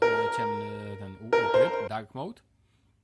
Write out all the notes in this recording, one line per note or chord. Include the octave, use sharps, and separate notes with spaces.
A#4
A#4
C5